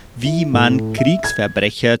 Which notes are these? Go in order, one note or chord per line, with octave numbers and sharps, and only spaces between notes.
E4
A2
E5
G#6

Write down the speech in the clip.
wie man Kriegsverbrecher